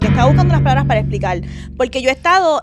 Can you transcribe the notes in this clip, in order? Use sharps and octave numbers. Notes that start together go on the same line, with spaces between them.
F#1 C#2 F#2 A#2